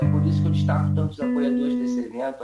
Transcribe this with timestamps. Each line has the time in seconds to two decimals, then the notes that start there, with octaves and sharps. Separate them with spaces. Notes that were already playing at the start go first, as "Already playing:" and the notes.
0.02 G2 D3
1.22 B3